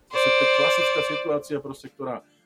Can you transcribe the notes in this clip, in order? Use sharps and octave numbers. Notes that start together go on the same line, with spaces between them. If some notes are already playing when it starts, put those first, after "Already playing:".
C5 D5